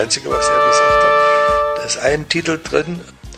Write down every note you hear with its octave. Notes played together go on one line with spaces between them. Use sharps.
A4 D5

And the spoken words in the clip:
Einzige, was er gesagt hat, da ist ein Titel drin,